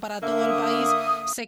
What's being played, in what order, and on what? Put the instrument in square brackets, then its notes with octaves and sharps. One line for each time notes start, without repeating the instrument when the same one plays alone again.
[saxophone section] D3 A#3 E5
[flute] D#6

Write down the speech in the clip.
para todo el país. Sé